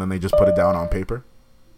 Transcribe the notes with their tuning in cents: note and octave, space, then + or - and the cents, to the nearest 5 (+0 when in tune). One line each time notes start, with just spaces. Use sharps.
D5 +30